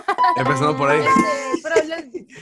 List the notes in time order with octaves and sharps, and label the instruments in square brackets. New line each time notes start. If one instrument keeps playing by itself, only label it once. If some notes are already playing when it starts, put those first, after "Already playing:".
[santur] B5
C4
A4
C5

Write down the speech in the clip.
Empezando por ahí. Este, pero les-